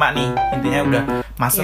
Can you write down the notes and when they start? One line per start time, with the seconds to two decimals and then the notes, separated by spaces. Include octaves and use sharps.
0.15 B2
0.37 G5
0.52 C#4
0.64 G2
0.85 C#3
1.08 B2